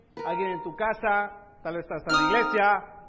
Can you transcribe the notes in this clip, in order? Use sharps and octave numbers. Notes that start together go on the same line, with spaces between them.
A#4 B4
C4 D#4 G5 D#6 F6